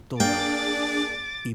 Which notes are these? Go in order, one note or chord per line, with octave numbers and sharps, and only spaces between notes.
A#3 D4 G#4 D5 G5 D6 A6